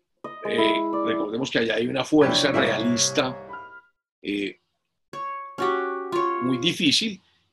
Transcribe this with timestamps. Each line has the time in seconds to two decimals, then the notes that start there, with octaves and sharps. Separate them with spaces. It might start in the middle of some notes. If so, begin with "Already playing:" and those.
0.24 D#5
0.45 G#3
0.58 E4
0.93 D5
2.21 E2 C3 F3 D4 G4 B4 C#5 G#6
2.54 C2 G#2 A#3 E4 G#5 B6
3.49 B5 F6
5.13 C#5
5.58 C#4 F#4 G4
6.12 F4 C#5